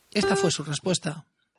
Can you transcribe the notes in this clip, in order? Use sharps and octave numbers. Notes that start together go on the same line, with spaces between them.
G4